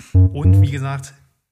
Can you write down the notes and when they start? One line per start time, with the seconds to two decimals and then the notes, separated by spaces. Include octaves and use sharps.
0.14 F#2
0.44 F#2
0.53 G2